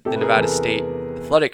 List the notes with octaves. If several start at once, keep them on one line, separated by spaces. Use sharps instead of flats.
C3 G4 A4
B4
G#4 A#4
E2 A4 B4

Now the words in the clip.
the Nevada State Athletic